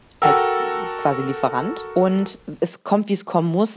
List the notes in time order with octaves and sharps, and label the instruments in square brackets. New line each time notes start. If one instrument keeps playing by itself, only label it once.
[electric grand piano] F#4 A4 A#4 [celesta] F#5 G5 E6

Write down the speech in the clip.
als quasi Lieferant. Und es kommt, wie es kommen muss.